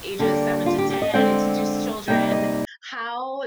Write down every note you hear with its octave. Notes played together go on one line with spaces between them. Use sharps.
D3 G3 A#3 G4
F4
G4
G4
D#5
D3 G#3 C4 G5
C3 G3 A#3 D#4 G5
D#5